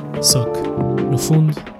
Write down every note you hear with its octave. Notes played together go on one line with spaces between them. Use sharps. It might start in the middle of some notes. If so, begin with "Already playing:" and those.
Already playing: D3 A3
A4 D5
A4 D5
F4 A4
D4 G4
C3 G3 F4
G4
C4 F4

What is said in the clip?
Só que, no fundo,